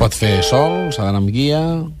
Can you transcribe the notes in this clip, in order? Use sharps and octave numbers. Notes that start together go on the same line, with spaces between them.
G#4 A4 D#5 G5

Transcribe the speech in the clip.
pot fer sol, s'ha d'anar amb guia...